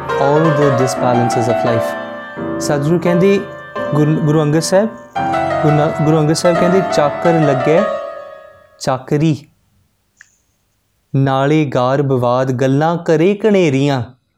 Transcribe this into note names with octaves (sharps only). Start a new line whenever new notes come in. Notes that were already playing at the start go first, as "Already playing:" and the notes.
Already playing: E1 E2 C#3 F3
A#4 C5
C#5
C5 D5
C#5 D#5
F5
E5 F#5
B1 A2 F#3 A3
F5 G5
E5 F#5
E5 F#5
C5 D5
F2 C#3 E3 G3 A#3
C5 D5
C2 B2 G#3 C5 D5
G#1 F#2 C#3 E3 F5 G5
E5 F#5
D#5 F5
E5 F#5
E5
A1 G#2 F3 A3 D#5 F5
E5 F#5
E5 F#5
D#5 F5
D5 E5
C#5 D#5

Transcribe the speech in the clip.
all the disbalances of life. Sadhguru ਕਹਿੰਦੇ ਗੁਰੂ ਅੰਗਦ ਸਾਹਿਬ, ਗੁਰੂ ਅੰਗਦ ਸਾਹਿਬ ਕਹਿੰਦੇ, ਚਾਕਰ ਲੱਗੇ, ਚਾਕਰੀ। ਨਾਲੇ ਗਾਰ ਬਵਾਦ, ਗੱਲਾਂ ਕਰੇ ਕਣੇਰੀਆਂ